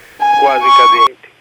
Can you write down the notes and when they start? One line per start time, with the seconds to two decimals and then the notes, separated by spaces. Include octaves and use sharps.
0.21 G#5
0.63 C#6